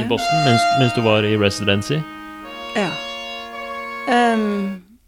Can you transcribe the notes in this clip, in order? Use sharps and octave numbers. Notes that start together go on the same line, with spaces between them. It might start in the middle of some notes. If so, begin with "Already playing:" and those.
G#3 D#4 F5
A#3 F4 C#5
C#5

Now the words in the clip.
i Boston mens, mens, du var i residency. Ja. Um,